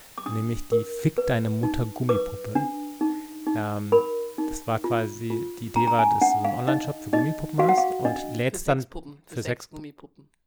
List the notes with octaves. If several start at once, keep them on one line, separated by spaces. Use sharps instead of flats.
D6
D4 D#6
A#4
B4
D#4
B4 D6
D4
D#4
D#4
A#4 B5
D#4
F4
F4
D4 A#5
A#5
G#5
D4 F#5
F5
D#4 D#5
D#4 D#5
F#4 F5
F#5
F5
D4 D#5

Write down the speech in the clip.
nämlich die Fick deine Mutter Gummipuppe. Ähm, das war quasi, die Idee war, dass du so einen Online-Shop für Gummipuppen hast und lädst für dann Sexpuppen, für, für Sex Gummipuppen.